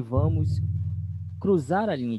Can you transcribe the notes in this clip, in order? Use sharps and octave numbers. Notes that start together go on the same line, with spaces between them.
F#2 A2 D3 D#3